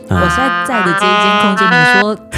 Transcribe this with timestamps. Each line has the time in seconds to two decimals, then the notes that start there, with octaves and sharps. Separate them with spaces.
0.15 F3
0.71 F#3
0.85 G3
1.00 G#3
1.57 A3
1.71 B3